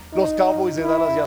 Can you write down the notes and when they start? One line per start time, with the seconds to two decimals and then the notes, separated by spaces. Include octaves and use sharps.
0.14 D#4
0.82 E4